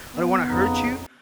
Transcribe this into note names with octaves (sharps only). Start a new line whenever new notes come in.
B3
F2 C#3 B3 D#4